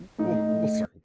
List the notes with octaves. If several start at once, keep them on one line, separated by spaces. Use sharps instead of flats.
A2 D#4
A2